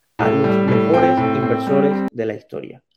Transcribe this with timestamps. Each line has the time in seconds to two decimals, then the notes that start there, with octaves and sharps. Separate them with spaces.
0.19 A2
0.44 G3
0.68 A2
0.93 C4 G5
1.17 A2
1.43 C4
1.67 G3
1.92 C4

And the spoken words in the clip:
a los mejores inversores de la historia.